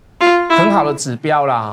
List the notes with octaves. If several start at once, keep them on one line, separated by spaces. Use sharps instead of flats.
F4
E4